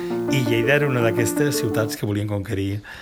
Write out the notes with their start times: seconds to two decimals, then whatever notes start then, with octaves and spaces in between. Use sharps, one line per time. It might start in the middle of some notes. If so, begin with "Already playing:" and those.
Already playing: F3
0.10 A#2
0.28 D4
0.46 D4
0.63 A3
0.82 D4
1.00 F3
1.18 D4
1.36 D4
1.54 A3
1.71 D3